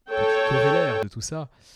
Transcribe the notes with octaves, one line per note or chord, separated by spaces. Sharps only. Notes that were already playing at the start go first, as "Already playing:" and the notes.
A4 C#5 G5